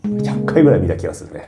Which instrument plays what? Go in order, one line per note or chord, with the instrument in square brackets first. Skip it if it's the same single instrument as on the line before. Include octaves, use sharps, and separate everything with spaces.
[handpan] G#3
B2
C#3
G#3
A#3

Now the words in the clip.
100回ぐらい見た気がするね。